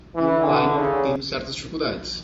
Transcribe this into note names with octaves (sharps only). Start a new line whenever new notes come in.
E3
D3
C#3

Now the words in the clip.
e o online tem certas dificuldades.